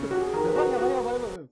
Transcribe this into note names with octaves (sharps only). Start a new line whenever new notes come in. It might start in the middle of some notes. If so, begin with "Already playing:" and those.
Already playing: C#3
F#4 G4
G#4
D#3 A#4
B4
C5
F#4 B4
F#4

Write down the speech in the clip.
やばいやばいやばいやばい。